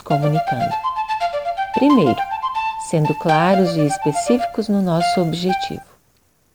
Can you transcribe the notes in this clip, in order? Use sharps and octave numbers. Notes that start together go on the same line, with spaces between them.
F5
D5
F5
G5
F5
A5
C6
A5
A5
F5
D5
F5
G5
A5
C6
F5
G5
A5
C6
A5
A5
G5
F5
D5
D5
G5
A5
F5
D5
F5
F5
G5